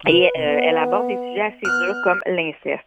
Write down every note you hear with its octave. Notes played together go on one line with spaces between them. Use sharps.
B4
B3
B3 F6 F#6